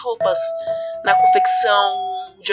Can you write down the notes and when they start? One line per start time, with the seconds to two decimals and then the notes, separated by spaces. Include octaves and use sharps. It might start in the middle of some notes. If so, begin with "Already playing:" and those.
0.21 E5
0.67 E5
1.07 F#5
1.19 F#5